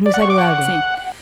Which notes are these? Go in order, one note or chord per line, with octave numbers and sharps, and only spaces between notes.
D5
F#5
C#6
D6
F#5